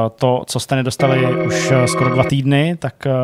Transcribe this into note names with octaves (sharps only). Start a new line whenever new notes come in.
E3 F#4 C5 D#5 C#6